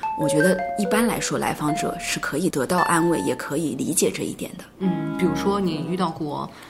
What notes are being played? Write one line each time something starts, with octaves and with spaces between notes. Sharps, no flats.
A5
C#5
G6
F5
B4
F5
A5
G#3 C#4 E4
C#2 F#3 A#3
E3 F3 B3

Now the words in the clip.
我觉得一般来说来访者是可以得到安慰，也可以理解这一点的。嗯，比如说你遇到过